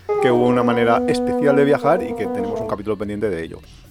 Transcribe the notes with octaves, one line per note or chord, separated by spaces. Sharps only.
G#4
G4
D#4
B3
B3
B3
A#3
B3
A#3
B3
A#3
A3